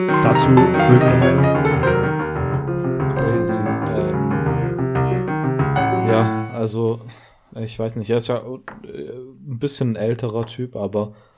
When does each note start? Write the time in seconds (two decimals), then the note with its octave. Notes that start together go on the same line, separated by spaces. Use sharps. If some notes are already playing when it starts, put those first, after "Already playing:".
Already playing: F#3
0.08 D#3
0.14 C6
0.25 C3
0.35 A#5
0.42 F2
0.57 F#3 A5
0.74 D#3
0.79 F5
0.90 C3
1.01 D#5
1.06 F2
1.22 F3 C#5
1.38 C#3
1.44 D#5
1.54 D#2
1.65 A4
1.71 F1
1.83 C5
1.87 F#3 A#4
2.03 D#3
2.19 D#2
2.36 F1
2.52 C#2
2.67 F3
2.84 C3
3.00 C#2
3.16 A1 C5
3.33 F3
3.49 A2
3.65 A1
3.81 D#2
3.97 F#3
4.14 C#3
4.31 D#2
4.46 C2
4.62 F3
4.78 C3
4.95 C2
5.11 F#3
5.28 D#3
5.43 C3
5.59 C#2
5.76 A1 F#5
5.92 F#3
6.08 A2